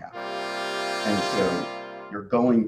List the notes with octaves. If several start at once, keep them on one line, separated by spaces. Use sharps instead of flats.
C3 G3 A#3 F4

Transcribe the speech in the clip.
after and so you're going